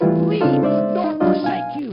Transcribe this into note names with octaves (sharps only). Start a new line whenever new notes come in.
E3 G3 A3 E4 F4 B4
C#3 C4 D4 D#4 F4 A4
G#3 C5 D5 E5
D#4
F#3 G3 D4 F4 D#5
F5 G#5